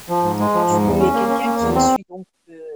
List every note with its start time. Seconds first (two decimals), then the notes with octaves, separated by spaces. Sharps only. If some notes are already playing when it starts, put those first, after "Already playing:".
0.09 F3
0.23 G#2
0.39 G#3
0.54 F3
0.69 G#2
0.84 E2
0.99 C#4
1.14 A#3
1.29 C#4
1.44 A#3
1.60 E2
1.75 C4